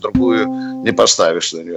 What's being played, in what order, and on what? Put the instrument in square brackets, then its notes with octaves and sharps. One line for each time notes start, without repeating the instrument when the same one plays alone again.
[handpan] C4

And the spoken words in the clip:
другую не поставишь на нее.